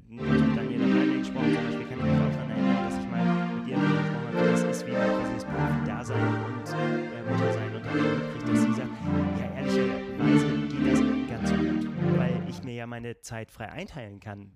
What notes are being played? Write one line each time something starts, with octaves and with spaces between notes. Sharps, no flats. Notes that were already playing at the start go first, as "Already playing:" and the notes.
D#2 D3 A3 C4 G4
G3 C4 D#4 G4
D#3 A#3 D4 G4
F2 D3 A3 C4
G3 C4 F4
F3 A#3 F4
D#3 G3 D4 G4 A#4
F3 A#3 D4 A4 C5
G3 C4 D#4 A4 C5
D#2 D3 G3 A#3 D4
A2 A3 D4 G4 A#4
D#3 A#3 F4 C5
A2 F3 A3 C4 G4
D#3 A#3 D4 A4 C5
A#2 A3 D4
F2 D3 G3
G3 C4 G4
D#2 D3 A3 D4 A4
D#2 D3 A3 C4 G4
D#2 D#3 G3 A#3 D#4
G2 D3 F3